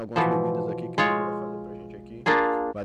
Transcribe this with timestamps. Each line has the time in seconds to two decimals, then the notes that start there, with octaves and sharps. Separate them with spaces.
0.16 B2 E3 F3
0.98 G#3 F4 C#5
2.26 A#3 D4 F4 G#4